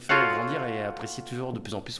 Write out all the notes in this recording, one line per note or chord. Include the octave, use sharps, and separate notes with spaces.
F4 F#4 A4 C#5 F5 F#5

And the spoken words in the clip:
fait grandir et apprécier toujours de plus en plus